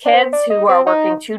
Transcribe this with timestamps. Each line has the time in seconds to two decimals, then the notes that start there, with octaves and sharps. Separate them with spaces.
0.06 D4
0.14 C4
0.33 D4
0.50 D#4
0.69 C4
0.87 D#4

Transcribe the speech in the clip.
kids who are working two